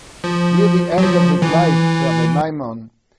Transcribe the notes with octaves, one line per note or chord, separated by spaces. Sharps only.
F3
F#3
F3
E3